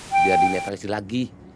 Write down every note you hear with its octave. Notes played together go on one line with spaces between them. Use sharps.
G5